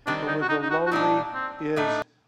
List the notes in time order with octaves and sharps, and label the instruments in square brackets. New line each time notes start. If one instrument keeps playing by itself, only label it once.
[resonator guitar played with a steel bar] D#3 G3 C4 [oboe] D4
[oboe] D#4
F#4
D#4
D#4
F#4
F#4
[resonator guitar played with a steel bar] A#2 G3 D4 [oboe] D#4
[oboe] C4
[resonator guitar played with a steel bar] A2 A3 D#4 [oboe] D4